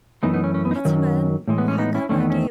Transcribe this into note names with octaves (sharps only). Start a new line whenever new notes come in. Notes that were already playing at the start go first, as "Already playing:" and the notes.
F#2 E3 A3 B3 D#4
B3 D#4
C#4
C#4
B3
D#4
C#4
F#2 D#3 F#3
A2 E3 G#3
B3
C#4
B3 D#4
C#4 E4
E2 D#3 A3 C#4
B3
C#4